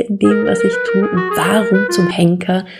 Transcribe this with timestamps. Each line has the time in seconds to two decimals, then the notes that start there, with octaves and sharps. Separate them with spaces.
0.24 G#4
0.30 A#4
0.44 A#4
0.59 A#4
0.73 B4
0.87 A#4
1.02 G#4
1.16 F#4
1.31 G#4
1.45 A#4
1.59 A#4
1.73 B4
1.89 F4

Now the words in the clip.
in dem, was ich tue und warum zum Henker